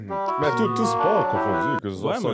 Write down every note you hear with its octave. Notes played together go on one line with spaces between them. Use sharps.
G3 G4
E4 F#4
A#4
B3
A#3
D4
F#3
E4 G4
B4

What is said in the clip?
Mais tout, Puis- tout sport confondu, que ce soit Ouais, man.